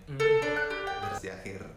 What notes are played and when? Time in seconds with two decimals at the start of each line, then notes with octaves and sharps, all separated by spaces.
0.20 A4
0.42 D4
0.56 F#6
0.70 G4
0.87 G5
1.03 G#4